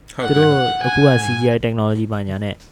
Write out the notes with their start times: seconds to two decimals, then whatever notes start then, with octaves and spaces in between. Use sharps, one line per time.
0.23 F#5
0.83 G#5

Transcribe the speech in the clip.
ဟုတ်သူတယ်တို့ဟုတ်တယ်အခုက CGI technology ပါညာနဲ့